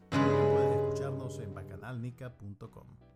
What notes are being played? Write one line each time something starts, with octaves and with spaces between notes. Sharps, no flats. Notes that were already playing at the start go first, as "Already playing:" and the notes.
G2 C#3 G#3 B4